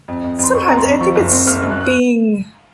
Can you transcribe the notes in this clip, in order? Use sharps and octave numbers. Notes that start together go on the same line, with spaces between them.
F2
F2
F2 C6
F2 C#6
F2 A#5
C6
F2
F3 C#6
F#1
C4
F#1 F6
F#2
F#6
F#6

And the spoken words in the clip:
Sometimes I think it's being